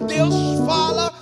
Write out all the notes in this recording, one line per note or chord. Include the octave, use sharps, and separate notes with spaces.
A3
D3
F#4
D4
B3
F#3
A4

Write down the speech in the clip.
Deus fala